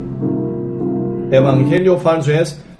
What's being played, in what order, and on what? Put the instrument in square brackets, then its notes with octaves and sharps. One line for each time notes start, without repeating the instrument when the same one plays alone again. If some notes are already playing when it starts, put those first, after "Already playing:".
Already playing: [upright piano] C3 G3 A#3 F4
C3 D#3 G3 A#3 F4
C3 D#3 G3 A#3 F4
A1 G2 D3 F3 A3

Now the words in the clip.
Evangelio falso es